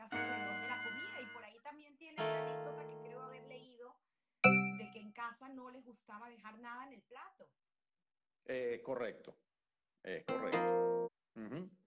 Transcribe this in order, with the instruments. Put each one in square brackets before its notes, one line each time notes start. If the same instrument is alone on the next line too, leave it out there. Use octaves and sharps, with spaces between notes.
[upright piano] G#2 A#3 C#7 [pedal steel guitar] F#5 [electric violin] F#6 C7
[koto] D#3 A3 A#3 F4
[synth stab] C3 G3 F#5 E6 D7
[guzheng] C4
F3 A#3 D#5 B5 C6